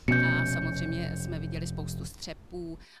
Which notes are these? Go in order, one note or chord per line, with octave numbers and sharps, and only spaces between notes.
F1 B2 C#4 G6 C#7